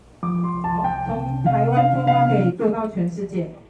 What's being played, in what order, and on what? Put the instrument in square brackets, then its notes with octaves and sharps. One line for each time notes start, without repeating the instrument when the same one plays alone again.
[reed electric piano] F3 [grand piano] D6
[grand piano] C6
[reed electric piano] C2
[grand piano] A5
[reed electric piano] C2 [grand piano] G5
[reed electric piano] C3
[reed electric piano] C3 [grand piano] F5
[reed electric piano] D4 [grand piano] F5
[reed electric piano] C3 [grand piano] F5
[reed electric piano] F3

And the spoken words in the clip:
好，从台湾出发可以做到全世界，